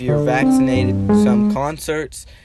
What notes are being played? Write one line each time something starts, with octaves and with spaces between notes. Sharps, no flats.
D3
C4
G2
G#3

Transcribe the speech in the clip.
you're vaccinated. Some concerts,